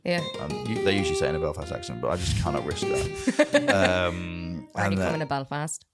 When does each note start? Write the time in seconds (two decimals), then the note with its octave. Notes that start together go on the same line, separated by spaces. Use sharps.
0.18 C5
0.34 A#4
0.50 G#4
0.65 G#4
0.76 G4
0.87 F4
0.98 G4
1.62 F4
2.46 F4
2.57 G4
2.71 G#4
2.82 G4
3.05 G4
3.53 D4
3.69 D4
3.86 D#4
4.96 G4
5.10 A#4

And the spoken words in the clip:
Yeah. And you, they usually say in a Belfast accent, but I just cannot risk that. um, Why are you coming to Belfast?